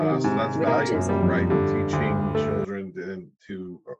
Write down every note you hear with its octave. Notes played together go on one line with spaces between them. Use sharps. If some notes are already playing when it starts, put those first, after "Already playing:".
Already playing: D#3
C3
G#2
C3
A#2 A#3
F#2
G3
F2
G2 D3
D2
A3